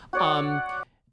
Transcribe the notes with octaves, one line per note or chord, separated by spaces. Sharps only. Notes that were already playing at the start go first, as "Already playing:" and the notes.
F#4 C#5 D5 F#5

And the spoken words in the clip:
Um,